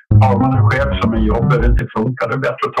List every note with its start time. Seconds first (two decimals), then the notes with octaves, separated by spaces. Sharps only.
0.11 G#2
0.23 G2
0.40 C4
0.54 G#2
0.66 A#2
0.78 C2
0.91 F#2
1.04 F#2
1.16 A#1
1.31 F#2
1.42 D3
1.59 G#1